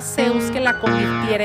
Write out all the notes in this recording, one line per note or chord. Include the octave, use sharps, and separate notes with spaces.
A#3
F#6
A#2